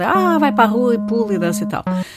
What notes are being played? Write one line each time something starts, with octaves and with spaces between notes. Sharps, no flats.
G#3
F#3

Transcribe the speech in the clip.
é ah, vai para a rua e pula e dança e tal.